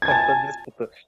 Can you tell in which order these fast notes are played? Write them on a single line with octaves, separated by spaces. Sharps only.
G#6 A6 G#5 A5